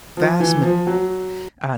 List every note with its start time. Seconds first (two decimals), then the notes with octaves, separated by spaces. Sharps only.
0.17 F3
0.40 E3
0.63 F3
0.87 F#3